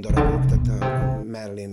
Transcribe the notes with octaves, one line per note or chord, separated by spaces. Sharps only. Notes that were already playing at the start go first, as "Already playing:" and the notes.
C3
D3
C3
A2
B2
C3
C3